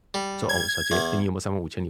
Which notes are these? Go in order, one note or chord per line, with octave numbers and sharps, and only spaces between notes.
G3
G#6
E2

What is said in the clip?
说哦，小杰，欸、你有没有三万五千里？